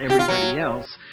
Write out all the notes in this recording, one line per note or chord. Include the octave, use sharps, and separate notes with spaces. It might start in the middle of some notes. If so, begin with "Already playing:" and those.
G4
F4
F#3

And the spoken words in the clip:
everybody else